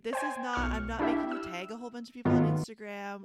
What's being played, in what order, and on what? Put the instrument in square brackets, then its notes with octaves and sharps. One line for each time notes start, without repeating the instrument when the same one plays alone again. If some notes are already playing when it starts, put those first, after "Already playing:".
[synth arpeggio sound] C5 G5 G#5
B1 C#6 F6
D4 E4 G4 E5
E6
G#2 D#3 F#3 A3 B3 F4